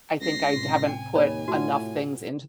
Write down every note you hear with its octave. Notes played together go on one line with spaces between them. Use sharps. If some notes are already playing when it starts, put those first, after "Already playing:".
C#2 A#6 C7
A2 C3 C4
G5 G#5
D#2 C#5 B5
A2 F4 F#4 F#5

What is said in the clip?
I think I haven't put enough things into